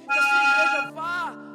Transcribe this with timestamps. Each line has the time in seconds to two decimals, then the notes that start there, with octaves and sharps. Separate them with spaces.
0.09 G#5 F6